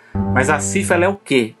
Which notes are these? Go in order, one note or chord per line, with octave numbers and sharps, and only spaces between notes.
G2